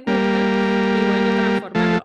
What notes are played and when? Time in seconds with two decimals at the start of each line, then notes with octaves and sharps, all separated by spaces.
0.07 G3 A#3
1.75 F3 A3